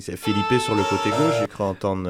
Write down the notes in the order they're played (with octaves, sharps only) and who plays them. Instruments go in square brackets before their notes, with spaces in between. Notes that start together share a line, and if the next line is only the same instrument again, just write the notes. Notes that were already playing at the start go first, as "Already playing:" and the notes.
[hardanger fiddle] A4 [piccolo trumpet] E6
[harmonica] C#4 A#4
[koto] A#2 [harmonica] A#4 E5 F5